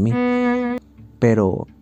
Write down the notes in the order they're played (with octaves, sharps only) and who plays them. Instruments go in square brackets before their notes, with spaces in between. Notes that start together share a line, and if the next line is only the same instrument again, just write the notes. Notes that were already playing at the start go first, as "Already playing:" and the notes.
[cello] B3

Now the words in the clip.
mí pero